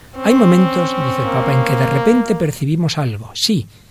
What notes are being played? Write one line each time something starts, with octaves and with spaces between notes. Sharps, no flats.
C4 C#4
A#3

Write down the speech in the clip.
Hay momentos, dice el Papa, en que de repente percibimos algo, sí,